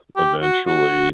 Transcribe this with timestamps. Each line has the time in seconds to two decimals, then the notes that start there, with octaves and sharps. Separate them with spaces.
0.16 G4
0.42 F#4
0.67 F#4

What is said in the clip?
eventually